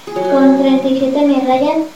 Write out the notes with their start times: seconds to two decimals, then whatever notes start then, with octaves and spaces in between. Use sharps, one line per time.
0.07 G#4
0.16 F#3
0.25 F#4